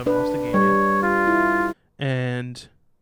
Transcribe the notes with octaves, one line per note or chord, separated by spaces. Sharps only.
D4 B4
G3 C#5
F4
E4